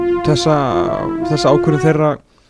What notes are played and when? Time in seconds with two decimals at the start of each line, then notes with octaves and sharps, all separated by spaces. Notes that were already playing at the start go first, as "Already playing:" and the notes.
Already playing: F4
0.79 E4
1.22 F4
1.65 F#4